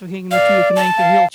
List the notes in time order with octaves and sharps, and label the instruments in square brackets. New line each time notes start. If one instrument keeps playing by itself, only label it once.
[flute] D5 [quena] F5
[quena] A5
[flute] F5